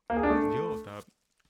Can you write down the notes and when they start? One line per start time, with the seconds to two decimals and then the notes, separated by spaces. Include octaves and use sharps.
0.10 A#3
0.17 G#4
0.23 D4
0.30 A3